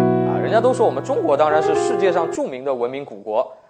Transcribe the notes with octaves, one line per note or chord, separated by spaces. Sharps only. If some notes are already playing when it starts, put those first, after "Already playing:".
Already playing: B2 F#3 B3 E4 F#4
G4
G#4
F4 G4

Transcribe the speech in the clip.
啊，人家都说我们中国当然是世界上著名的文明古国，